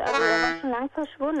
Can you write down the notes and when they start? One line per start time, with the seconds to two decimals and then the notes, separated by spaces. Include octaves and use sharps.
0.06 B3
0.12 C#4
0.19 E3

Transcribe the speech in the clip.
Also er war schon lang verschwunden.